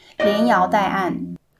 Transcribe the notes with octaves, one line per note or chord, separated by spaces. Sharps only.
F2 F#4 D5 D#5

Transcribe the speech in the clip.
连摇带按，